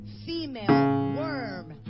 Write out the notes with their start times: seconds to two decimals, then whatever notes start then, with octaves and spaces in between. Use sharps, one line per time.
0.69 C#3